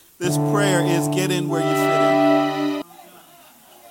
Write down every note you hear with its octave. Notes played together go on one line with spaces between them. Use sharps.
A2 D3
D4 G4 D#5 E5 B5